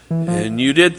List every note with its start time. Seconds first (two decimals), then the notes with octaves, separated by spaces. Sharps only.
0.11 E3
0.28 F3